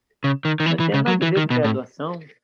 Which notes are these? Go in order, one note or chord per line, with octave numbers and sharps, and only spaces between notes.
C#3
D#3
D#3
E3
E3
C#3
F#3
E3
D#3
B2
A2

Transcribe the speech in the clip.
Mas não tem nada a ver com graduação,